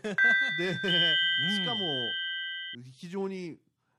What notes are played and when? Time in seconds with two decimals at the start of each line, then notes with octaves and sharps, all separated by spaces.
0.18 G6 B6
0.88 F#7 G7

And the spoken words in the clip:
で、うんしかも、非常に、